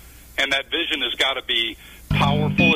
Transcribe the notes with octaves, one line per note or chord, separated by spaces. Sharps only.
G1 C3
G2 D#3 C4 D#7